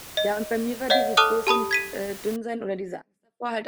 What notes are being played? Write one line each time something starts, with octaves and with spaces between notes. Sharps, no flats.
D#5
C#5 D#5 F5 F#5
A4 A5 D6 D#6 F6 F#6
G4 A5 B5 D#6
G#6 B6 D#7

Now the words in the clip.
Ja, und bei mir war dieses Groß- und äh, Dünnsein oder diese Angst davor halt